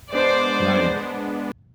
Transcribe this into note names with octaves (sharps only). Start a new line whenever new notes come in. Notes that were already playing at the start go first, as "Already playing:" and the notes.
G#3 B3 D4 C5 D5
G#3 B3 D4